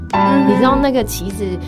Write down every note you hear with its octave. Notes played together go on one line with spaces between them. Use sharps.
G3 A5 B5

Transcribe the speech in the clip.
嗯你知道那个其实